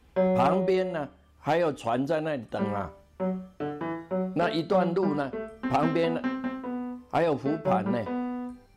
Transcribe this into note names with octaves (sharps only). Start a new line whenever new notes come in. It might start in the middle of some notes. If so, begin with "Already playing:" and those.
F#3
G3
F#3
D3
E3
F#3
A3
F#3
G3
A3
C4
C4
B3
C4
C4
B3
A3
F#3
G3
B3